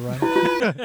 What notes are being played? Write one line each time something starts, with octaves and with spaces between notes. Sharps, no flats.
E4 B4
F4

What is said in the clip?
run.